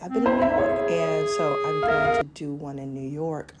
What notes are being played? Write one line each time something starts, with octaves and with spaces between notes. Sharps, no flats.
C4
E4 C5
E5
G#4 C#5
F5
A#4 E5
F5